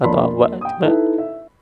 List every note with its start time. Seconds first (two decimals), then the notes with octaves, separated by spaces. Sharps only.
0.04 F2 A#3 D4 A5 B5 C6
0.61 G5 D#6
0.83 D#4 E4 A4 B4 E5
1.18 E5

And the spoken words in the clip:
atau apa coba.